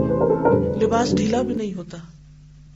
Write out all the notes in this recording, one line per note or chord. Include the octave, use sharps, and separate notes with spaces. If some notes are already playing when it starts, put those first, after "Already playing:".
Already playing: E2 C3 E3 A3 C#4 C5
B4
A#4
A4
A#4
F2 D3 G3 B4
D3 F#3 A3